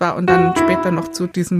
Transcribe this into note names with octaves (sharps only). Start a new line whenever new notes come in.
F#4
E4